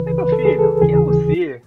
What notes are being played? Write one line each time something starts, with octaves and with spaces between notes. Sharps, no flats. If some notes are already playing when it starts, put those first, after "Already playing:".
Already playing: C#2 C#3 E3 B4
B4
A4
G#4
A4
D#2 C#3 E3 G#4